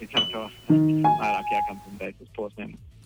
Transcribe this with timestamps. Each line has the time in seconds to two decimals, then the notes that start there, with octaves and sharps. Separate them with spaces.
0.17 F#7
0.69 D#3
1.04 G#5